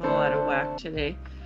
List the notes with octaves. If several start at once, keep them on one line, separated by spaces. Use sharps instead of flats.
D3 A3 D4 A4 C5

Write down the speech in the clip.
all out of whack today.